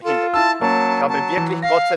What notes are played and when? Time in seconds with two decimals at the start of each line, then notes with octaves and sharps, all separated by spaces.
0.05 F4 A4
0.34 E4 A5 E6
0.61 F#3 A#3 C#4 A5
1.09 F#3 A5
1.37 E3
1.62 F5 A#6